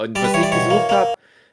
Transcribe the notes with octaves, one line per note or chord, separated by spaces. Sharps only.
G3 D5
B4
E3 C#5
D5
B2 C#5
A#3
A#3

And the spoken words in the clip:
Und was ich gesucht habe,